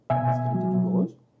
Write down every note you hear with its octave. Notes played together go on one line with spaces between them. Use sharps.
B2 E5 G#5
F#3